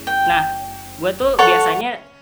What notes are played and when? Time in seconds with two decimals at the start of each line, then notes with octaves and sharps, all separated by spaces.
0.07 G5
1.39 A4 C#5 F#5 A5